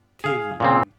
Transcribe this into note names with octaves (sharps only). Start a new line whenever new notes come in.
G#4 F5
A#2 C#3 C4